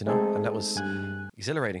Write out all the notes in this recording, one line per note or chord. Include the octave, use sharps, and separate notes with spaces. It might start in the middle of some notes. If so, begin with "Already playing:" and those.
G#3 A3 C4 D#4 G#4 A4
G2 G#5 F#6